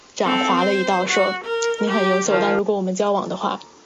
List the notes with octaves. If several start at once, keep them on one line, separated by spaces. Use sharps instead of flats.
C4 A4
C5
F#4
A#4
G4
D#3 F3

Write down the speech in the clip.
这样划了一道，说你很优秀，但如果我们交往的话，